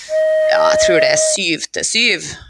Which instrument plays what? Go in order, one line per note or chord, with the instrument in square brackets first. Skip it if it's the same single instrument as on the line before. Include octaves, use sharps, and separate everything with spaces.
[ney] D#5